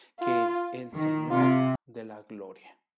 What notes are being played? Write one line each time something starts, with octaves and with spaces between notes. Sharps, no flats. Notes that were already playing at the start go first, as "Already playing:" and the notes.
F4
D#3
C3 F4